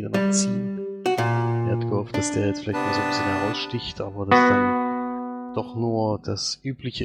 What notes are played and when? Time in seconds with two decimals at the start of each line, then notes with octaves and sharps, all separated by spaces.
0.14 G3
1.06 F#4
1.18 A#2
2.14 D4
2.73 C3 B3 D4 B4 A5
4.31 B3 F#4